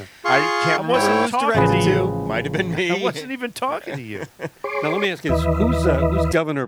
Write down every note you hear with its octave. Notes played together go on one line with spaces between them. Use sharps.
F4 G#4 F5 C6 C#6
G#2 E4 C#5 G5
A1 C#3 F3 G#4 B4
G#4 C#5 C6 D6
D#2 E3 B4 D#5 E5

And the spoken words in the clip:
I can't remember wasn't who talking directed to to. you. Might have been me. I wasn't even talking to you. Now let me ask you this: Who's uh, who's Governor